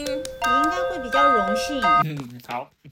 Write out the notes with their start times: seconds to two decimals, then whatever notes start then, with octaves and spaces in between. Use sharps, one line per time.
0.06 C5
0.42 F5 A#5 D#6 G6
0.77 C5
1.13 F5 A#5 D#6 G6
1.48 C5
1.82 F5 A#5 D#6 G6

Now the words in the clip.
你应该会比较荣幸。嗯，好，